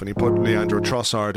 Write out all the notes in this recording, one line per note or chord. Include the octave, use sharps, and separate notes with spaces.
G#2 F3 G#3 D#4